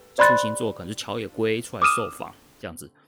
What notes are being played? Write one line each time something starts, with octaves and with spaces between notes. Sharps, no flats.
C5 D5 B5 C6 F#6 A6
D6 D#6 F6 D#7 E7